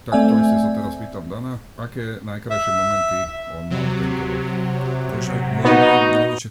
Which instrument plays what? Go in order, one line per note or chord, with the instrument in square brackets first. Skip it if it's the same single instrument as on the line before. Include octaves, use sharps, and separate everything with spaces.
[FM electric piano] A3 C4 D5 E5 G#5
[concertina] E5
[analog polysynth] C3 F#3
[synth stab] B3 [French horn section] D#4 [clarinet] F#4